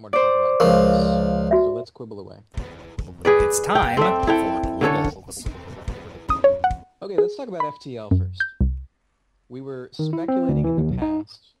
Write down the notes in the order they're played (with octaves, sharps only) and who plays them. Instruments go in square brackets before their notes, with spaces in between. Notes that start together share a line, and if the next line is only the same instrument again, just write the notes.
[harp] C5 D5
[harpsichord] C#2 F3 [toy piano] A#4 C#6
[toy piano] F#4 E5
[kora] G#4 B4 D5
G5
C4 A4 D5 E5
E4 A4 G5
D3 C#4 A4 C#5
[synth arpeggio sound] D#6
C#5
F#5
G#4
B5
F#2
G6
C2
[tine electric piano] D#3
E4
C4
D2
E3
D#2
B1
D#4